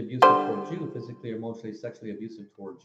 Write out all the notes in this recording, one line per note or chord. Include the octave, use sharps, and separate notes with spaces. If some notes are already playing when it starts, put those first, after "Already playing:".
D3 G3 C5